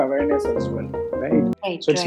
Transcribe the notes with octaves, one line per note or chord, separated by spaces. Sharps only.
A#4
G#4
A#4
F2 C#3 F3 G#3 C4 C5
A#4
C5
A#2 F#3 A#3 C#5